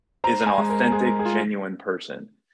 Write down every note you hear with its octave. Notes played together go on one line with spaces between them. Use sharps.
C5 A#5
G#5
G#3
A#4
G#3 G#4
A#4
G#4
F4